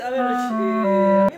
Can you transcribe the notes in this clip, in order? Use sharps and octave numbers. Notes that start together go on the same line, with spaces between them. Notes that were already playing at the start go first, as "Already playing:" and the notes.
B3
A3
G3